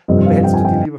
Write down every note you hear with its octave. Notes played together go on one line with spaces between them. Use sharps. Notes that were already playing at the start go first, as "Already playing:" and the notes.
G1 F2 C3 G3 C4 D#5
F5
G5
G#5
G5